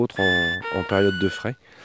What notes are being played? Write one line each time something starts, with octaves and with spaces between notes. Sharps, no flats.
A6
A#4
F#6